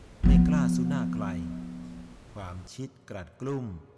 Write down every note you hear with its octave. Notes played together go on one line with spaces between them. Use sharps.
F3 B3